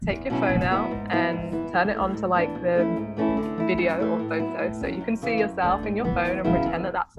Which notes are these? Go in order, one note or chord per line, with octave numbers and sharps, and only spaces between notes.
E2
B2 F#3 C#4 E4
B2
F#3 B3 E4
G#2
F#3 B3 E4
G#2
E3 B3 E4
D3
A3 E4
G#2
E3 B3 D4
B2
A3 C#4 E4
G#2
E3 A3 C#4 E4
D3
A3 E4
F#2
E3 A3 E4
A2
F#3 B3 E4
A2
F#3 C#4
F#2
C#3 E3
F#2
D3 A3 D4
G#2
E3 B3
E2
C#3 F#3 B3 E4
E2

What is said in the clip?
take your phone out and turn it on to like the video or photo so you can see yourself in your phone and pretend that that's